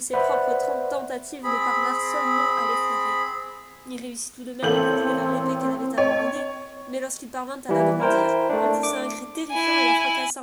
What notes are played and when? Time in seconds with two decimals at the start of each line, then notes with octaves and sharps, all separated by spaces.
0.13 B4 C5 D5 E5 F#5 B5
1.44 C4 G#4 B5
4.63 A1 A#3 C4 A4 G6 F#7
5.98 C#5 D#5 G5 A5
7.69 E3 G3
8.00 E4 A#4 C5 G5
8.50 A3 D4
8.83 D6
9.51 E4 G#5